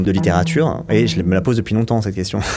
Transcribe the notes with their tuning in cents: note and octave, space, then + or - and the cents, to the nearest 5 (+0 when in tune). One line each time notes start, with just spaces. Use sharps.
E3 -10
E3 +0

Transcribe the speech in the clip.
de littérature, et je me la pose depuis longtemps cette question,